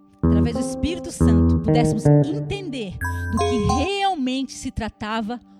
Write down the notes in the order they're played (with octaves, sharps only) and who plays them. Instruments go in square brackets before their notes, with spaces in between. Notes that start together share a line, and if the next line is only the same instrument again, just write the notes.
[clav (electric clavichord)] E2
C4
E2
D#3
D3
[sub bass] F2 [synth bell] B5 G6 G#6
[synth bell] G#4 F5 C6
[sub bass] E2 [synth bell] F#5 G5 C6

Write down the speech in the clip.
através do Espírito Santo, pudéssemos entender do que realmente se tratava